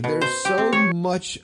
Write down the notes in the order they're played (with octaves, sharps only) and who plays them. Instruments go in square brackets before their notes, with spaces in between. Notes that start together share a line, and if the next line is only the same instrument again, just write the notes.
[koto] B2
C5
G4
C4
C#5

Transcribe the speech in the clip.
There's so much